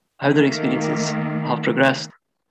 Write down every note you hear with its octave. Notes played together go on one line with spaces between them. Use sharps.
D#3 A3 A#3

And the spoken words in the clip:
how their experiences have progressed,